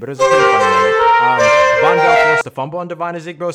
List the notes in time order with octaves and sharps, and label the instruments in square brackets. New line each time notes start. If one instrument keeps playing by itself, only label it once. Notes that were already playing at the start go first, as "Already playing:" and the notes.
[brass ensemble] G4 [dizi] C5
[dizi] C5
A#4
[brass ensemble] A4 [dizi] C5
[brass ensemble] A#4
[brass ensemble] C5 [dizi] D5
[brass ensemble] A#4
[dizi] G5
F5
E5